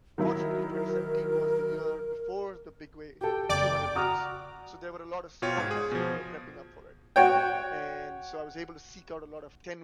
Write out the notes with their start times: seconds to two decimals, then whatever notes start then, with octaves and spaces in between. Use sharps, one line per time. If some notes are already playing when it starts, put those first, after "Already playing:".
0.18 D#3 F#3 E4 A#4
3.21 G4 A4 G5
3.49 F#1 D5 G5 D6
3.95 F#4 A#5 D#6 F6
5.42 B2 F4 C#5 G5
5.57 G#2 G#6
5.71 G#4
5.92 B2 F3
7.16 F#4 C#5 G5